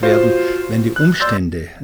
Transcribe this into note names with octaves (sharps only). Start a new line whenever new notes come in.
F4 F#4 C5
F#6
D5 C6 E6 G6 A6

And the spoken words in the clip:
werden, wenn die Umstände,